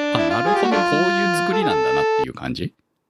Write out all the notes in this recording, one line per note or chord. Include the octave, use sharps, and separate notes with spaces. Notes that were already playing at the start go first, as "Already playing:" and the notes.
Already playing: D4
E4
F4
G#4
G4
F#4
A3 D4 F4
A4
G#4
A4